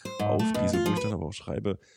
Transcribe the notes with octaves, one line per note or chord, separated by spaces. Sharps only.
C5
G#2
A3
B2
F4
F3
B4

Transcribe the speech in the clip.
aufdriesel, wo ich dann aber auch schreibe,